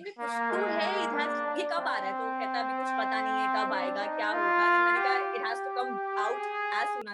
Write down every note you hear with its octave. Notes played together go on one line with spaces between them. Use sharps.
A#3
G#3
A#3
D4
D4
C4
D4
D#4
F4
G4
G#4